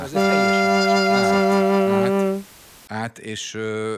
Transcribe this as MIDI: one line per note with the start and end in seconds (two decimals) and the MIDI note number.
0.15 2.35 55
0.15 1.84 77